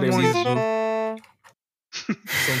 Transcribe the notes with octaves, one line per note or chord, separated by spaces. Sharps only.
A4
F4
B3
A3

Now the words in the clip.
Preciso de São